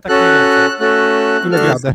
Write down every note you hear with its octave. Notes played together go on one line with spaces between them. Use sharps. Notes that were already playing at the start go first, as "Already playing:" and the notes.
C#4 F#4 A4 F#6
A3 C#4 F#4 A4 F#6
A3 D4 F#4 A4 F6